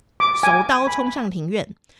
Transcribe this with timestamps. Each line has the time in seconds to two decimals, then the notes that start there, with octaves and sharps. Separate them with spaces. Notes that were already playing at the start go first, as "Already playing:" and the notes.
0.20 D6
0.43 G#5
0.87 B5